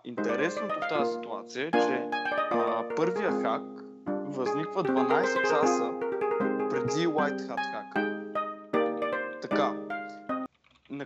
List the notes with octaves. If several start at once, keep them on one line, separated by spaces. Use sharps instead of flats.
G#3 D#4 G4 C5
D5
C5
D5
D#5
F5
A#3 F4
A#3 D4 F4 G#5
G#5
G5
D5
D#5
A#3 F4 D5
D#5
D5
A#4
A#4
G#4
G#3 C4 F4 G#4
G3 D4 F4
G#4
C4 G4
G#4
A#4
C5
C5
G#4
A#4
C4 F4 G#4
A#4
G4
G#4
A#4
G#3 C4 D#4 G4 C5
G#4
A#4
G#4
G3 C4 G4 G5
G#5
G#3 D#4 G4 G5
D#5
A#3 D#4 G4 D5
D5
C5
G#3 D#4 G4 D5
F5
C4 D#5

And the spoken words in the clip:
интересното в тази ситуация е, че а, първия хак възниква 12 часа преди White Hat хака. Така, на